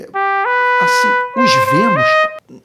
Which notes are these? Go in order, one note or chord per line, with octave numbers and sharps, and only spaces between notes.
G4
B4
C5
C5
D#5